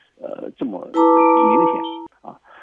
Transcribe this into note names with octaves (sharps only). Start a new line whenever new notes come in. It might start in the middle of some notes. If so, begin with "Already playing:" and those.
E4 B4 A5 A#5 D6